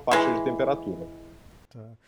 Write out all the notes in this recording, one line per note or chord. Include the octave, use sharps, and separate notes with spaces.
E3 G#3